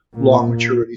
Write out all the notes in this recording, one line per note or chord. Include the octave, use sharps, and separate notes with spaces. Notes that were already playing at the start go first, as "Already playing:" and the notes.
A#2